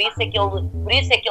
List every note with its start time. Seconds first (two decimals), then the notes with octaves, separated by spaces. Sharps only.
0.17 G2
0.35 F#2
0.54 F2
0.73 E2
0.92 F2